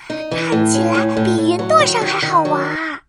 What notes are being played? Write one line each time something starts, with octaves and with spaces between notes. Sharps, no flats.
D#4
E3
A2
C#4
A2
A2
A2
F#3
D#3
D#3
D#3
F#3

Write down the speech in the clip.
看起来比云朵上还好玩。